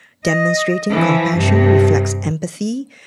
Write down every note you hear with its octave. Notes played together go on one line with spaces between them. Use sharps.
D#5
E3 F3
G2 C3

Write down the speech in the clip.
Demonstrating compassion reflects empathy,